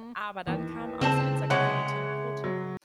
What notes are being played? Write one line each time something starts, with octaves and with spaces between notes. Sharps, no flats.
D#2 E3
C#3 C4 C5 A5
C3 G#3 C#5 F#5
F#3